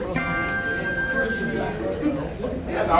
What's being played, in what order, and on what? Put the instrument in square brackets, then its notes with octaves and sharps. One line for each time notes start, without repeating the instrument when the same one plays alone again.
[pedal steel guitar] C4 F5 D6 [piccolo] G6